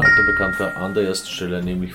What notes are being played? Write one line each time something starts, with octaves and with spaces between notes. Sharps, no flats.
F6 A#6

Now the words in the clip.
alter Bekannter an der ersten Stelle, nämlich